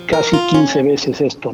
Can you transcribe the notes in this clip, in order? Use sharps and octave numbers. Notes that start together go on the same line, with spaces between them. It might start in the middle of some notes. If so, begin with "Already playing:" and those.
Already playing: F3
A#4
F4
C#4